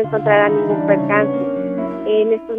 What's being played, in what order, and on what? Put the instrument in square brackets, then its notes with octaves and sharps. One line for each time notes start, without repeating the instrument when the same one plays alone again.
[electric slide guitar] D3 [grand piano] F4
[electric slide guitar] D3 [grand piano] E4
[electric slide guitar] E3 [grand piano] D#4
[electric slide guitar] G3 [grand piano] D4
[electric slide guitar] C#3 [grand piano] C#4
[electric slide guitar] B3 [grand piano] C#4
[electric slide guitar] A#3
F#3
[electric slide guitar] A#3 [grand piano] E4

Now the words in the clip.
encontrará ningún percance. En estos